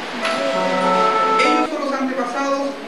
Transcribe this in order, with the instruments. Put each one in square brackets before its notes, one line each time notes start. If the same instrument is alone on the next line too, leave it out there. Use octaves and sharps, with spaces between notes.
[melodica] E5
F#3
A4
A4
B3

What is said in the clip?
Ellos son los antepasados